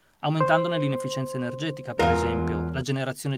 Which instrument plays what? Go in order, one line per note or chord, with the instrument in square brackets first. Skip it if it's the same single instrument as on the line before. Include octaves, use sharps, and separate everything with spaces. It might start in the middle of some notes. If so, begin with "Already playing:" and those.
[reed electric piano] C5 C6
[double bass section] E2 [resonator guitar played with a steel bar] F#3 G#3 F4 [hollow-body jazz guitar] A#4 F5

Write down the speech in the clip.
aumentandone l'inefficienza energetica, per esempio, la generazione